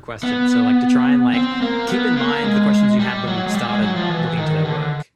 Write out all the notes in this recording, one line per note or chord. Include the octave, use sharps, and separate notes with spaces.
B3
C4
A#3
B3
A#3
G#3
G3
F#3
G#3
G3
G#3
F#3
F3
E3
D#3
D3